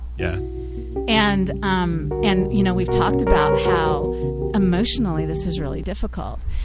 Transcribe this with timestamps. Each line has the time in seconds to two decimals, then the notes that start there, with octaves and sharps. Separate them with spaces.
0.19 E4 F#4
0.39 B2
0.58 C#2
0.77 A#3
0.96 C#4 G4
1.16 C#3
1.34 F#2
1.54 G3
1.73 D2
1.93 D3
2.11 D2 F#4 A#4
2.31 G3
2.50 B2
2.69 A#3
2.88 B2 F#4 A#4
3.08 C#4
3.26 G3 A#4 C#5
3.39 A#4 C#5
3.45 C#3
3.52 G4 B4
3.65 E2 F#4 A#4
3.85 E3
4.04 B3
4.22 C#3
4.42 C#2 G4
4.61 E3
4.80 A#3
4.99 D3
5.18 E2 G4
5.38 F#3
5.57 C#4